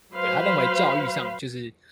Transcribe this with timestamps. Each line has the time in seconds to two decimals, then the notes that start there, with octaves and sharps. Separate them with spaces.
0.15 F#3 B4 C5 F5 B5 C6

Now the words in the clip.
对，他认为教育上就是